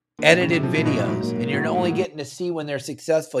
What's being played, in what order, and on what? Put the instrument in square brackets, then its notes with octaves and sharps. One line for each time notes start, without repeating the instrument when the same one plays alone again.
[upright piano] D3 [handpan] A#3
[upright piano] D#3
[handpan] A#2
[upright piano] C#3
[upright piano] C3 [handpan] F#3
[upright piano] F3 [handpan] F#3
[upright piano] E3
[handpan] A#2
[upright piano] B2
[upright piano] A2 [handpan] F#3
[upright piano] G#2 [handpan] F#3
[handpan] A#3
A#3
[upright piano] A2 [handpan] F#4
[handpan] F#4
[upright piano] G#2
[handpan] F#4